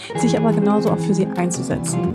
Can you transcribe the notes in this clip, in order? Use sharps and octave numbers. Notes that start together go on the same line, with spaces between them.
A#4
E3 G#4
E3
G#3
C4
E3
E3
G#3
C4
A#3
C3
E3
G3
F4